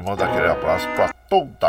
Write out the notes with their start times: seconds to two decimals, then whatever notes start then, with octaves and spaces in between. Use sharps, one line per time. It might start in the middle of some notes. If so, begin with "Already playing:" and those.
0.17 F2 B2 F#3 G#3 D#5 G#5
0.30 B3 D#4
0.67 D4
0.95 C4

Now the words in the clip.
manda aquele abraço para toda